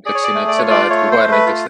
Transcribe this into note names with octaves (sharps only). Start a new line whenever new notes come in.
G#4 D5
C#5
D5
A3
D5
F4 C#5
D5
A3 C#5
C5
A3
B4
F4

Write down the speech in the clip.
ütleksin, et seda, et kui koer näiteks